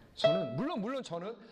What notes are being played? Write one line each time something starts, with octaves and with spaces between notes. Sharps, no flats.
E5